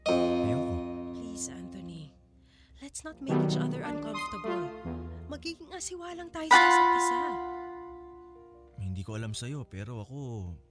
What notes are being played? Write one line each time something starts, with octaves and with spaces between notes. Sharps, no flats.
F2 D#5
B2 D#3 F#3 G3 A3 B3
D4
C6 D#6
A3 F4
E2
F4 F#4 F#5 B5